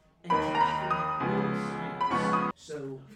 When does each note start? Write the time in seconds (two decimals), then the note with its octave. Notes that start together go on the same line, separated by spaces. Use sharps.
0.30 D#2 D#3 A#3 B5
0.55 A#5
0.60 B5
0.91 D#6
1.20 C#2 C#3 F3 B3
2.01 B5
2.10 C#2 C#3 F3 B3 C#6
2.33 D#6